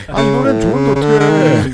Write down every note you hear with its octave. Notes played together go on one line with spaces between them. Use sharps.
C#3
A2
C#3
C#3
D3
D3
D#3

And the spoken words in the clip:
아이 노래는 좋은데 어떻게 네,